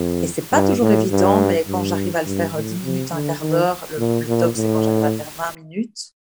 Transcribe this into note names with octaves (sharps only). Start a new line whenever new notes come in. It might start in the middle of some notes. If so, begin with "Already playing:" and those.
Already playing: F2
G2
A2
G2
G2
G2
A2
C3
D3
D#3
A#2
A#2
A2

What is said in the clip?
Et c'est pas toujours évident, mais quand j'arrive à le faire 10 minutes, un quart d'heure, le, top, c'est quand j'arrive à le faire 20 minutes.